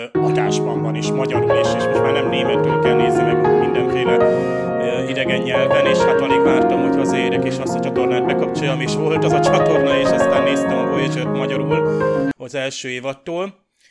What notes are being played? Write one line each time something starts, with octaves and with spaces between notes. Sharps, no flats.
D#3 F#4
G#3
D#3
G#3
A#2 G#4
C#5
F3 A#3 C5
C5
A#2 A#4
F3 A#3
G#4
D#3 A#4
A#4
A#3 F#4
F4
D#3 F4
F#4
A#3 G#4
G#4
C3 F#4
F#4
F#3 A#3 A#4
D#5
C3
F#3 A#3
C3
F3 G#3
C3 C#5
C#5
F3 G#3 C5
A#4
C#3
A#4
F#3 A#3 D#4
F4
C#3
F#3 A#3
C3
F3 A#3
C3 F#4
F3 A#3
D#3
G#3
D#3 G#4
F4
G#3 C#5
D#5
C#3 C#5
C5
F#3 A#3 D#5
C#5
C#3 C#5
F#3 A#3
D#3
G#3
D#3
A#4
G#3
C5
C#3